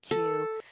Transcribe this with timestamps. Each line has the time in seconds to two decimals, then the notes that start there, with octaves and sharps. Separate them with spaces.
0.11 A4